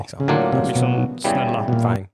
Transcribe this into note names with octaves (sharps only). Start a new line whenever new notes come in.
C#3
A2 D3 F#3 A#3 D4 F4
C3
B2
E2 C#3 E3 G3
B2
A#2